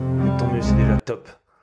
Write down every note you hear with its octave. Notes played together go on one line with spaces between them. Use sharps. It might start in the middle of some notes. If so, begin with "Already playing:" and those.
Already playing: F2 C3
G3
C2 C3 G#3